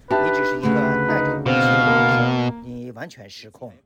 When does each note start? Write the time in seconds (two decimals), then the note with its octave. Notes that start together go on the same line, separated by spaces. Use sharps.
0.11 D4 D#4 G4 B4 E5 A5
0.63 D2 C#3 B4
1.08 D#4
1.46 B2 C4 F5
1.87 A#3